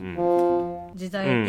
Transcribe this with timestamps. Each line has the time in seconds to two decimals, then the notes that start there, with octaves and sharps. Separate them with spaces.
0.16 F3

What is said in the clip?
うん、時代、うん。